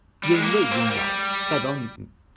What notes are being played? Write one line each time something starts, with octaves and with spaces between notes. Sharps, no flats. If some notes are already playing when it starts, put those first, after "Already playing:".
G3
G#3
A#3
C4
A#3
G3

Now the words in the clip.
因为阴爻代表女，